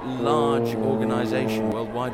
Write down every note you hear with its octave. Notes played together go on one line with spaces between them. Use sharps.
A#2
A2
A2